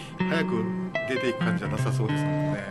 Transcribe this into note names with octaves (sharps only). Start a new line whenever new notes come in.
F#3
E5
C5
F3
D2
C3
D3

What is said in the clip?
早く出ていく感じじゃなさそうですもんね。